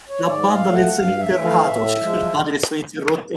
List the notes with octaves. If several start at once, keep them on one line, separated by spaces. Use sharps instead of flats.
C#5
G#2 D5
F5
F3 A3
F#5
G2 F5
E5
E3 A3
F5
F5
A2 E5
F3 G#3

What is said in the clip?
la banda del seminterrato, cioè, la banda del seminterrotto.